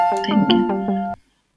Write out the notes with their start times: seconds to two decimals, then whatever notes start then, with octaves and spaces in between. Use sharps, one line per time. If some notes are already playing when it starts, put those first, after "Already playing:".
Already playing: F5 A5
0.12 G3
0.31 D4
0.49 F4
0.69 G3
0.88 G3